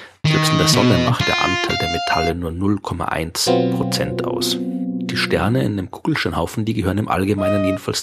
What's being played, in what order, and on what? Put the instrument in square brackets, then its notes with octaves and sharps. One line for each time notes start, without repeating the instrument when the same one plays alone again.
[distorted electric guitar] D#3
B2
F4
F5
[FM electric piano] B2 F#3 B3 C4 F4
[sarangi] D#5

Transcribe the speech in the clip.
Selbst in der Sonne macht der Anteil der Metalle nur 0,1 Prozent aus. Die Sterne in dem Kugelsternhaufen, die gehören im Allgemeinen jedenfalls